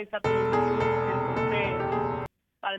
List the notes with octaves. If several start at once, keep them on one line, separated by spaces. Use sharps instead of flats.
E1 A4
E2 G#4
E1 A4
C3
F#1 A4
E2 A4
G4
F#1 G#4